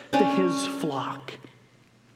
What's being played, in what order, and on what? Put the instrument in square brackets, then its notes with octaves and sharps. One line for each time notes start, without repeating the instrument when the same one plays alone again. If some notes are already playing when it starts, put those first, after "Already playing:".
[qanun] C#4 D4